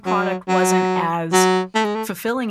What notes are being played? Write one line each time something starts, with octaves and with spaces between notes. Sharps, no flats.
F#3
F#3
F#3
A3
G#3
A3